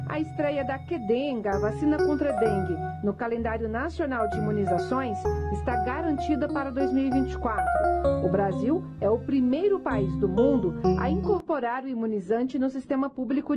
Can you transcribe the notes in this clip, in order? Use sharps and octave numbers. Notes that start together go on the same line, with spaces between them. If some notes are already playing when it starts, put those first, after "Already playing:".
Already playing: F2 C3 D#3 F#5
F2 C3 D#3
D#2 C#3 G#4 G#5
F#4 F#5
D#5
F5
F2 D#3 F#4 F#5
D#2 C#3
F5
F#2 D#3 F#4 F#5
F5
F#4 F#5
D#2 C#3 G#4 G#5
F#4 F#5
D#2 C#3 F4 F5
D#4 D#5
F#4 F#5
C#2 C#3 F#4 F#5
F#5
F5
D#5
F4 F5
F2 D#3 C#4 C#5
C4 C5
F2 C#3
C#2 C3 D#3 C4 C5
A#3 A#4
D#2 D#3 F#3 F#4
F4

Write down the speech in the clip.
A estreia da Quedenga, a vacina contra a dengue, no calendário nacional de imunizações está garantida para 2024. O Brasil é o primeiro país do mundo a incorporar o imunizante no sistema público